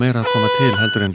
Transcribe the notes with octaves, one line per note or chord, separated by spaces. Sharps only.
B4
F#6